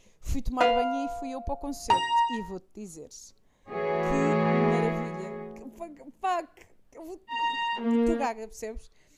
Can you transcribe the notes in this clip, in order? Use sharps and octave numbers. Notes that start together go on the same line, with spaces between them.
B4 F5
A#5
E3 A3 F#4 G#4 C#5
A#5
A#3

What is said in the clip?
fui tomar banho e fui eu para o concerto. E vou-te dizer que maravilha! Estou gaga, percebes?